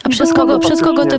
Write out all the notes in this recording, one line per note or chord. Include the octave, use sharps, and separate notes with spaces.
E4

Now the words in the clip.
A przez kogo, przez kogo te